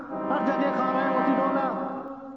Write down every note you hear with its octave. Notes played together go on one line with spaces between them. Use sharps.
D3 E3 F#3 G3 C4 D#4